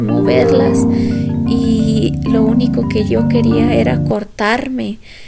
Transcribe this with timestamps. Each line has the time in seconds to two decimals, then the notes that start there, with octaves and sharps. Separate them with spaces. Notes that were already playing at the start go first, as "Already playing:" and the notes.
Already playing: A#2
0.09 F3 D4
0.17 G4
0.25 G2 A#4
0.34 G4
0.42 F3 A#4
0.49 G3
0.54 A#3
0.60 G2
0.66 C4
0.77 F2 A#3
0.94 G3
1.11 D3
1.29 F2 A#3
1.46 D2 C4
1.64 F3
1.80 D3
1.97 D2
2.14 D2
2.26 C4
2.32 F3
2.38 A#3
2.48 D3 G3
2.65 D2
2.83 G2
3.00 G3
3.17 D3 A#3
3.35 G2 A#3
3.47 F4
3.51 D2 D4
3.68 F3
3.86 D3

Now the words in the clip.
moverlas y lo único que yo quería era cortarme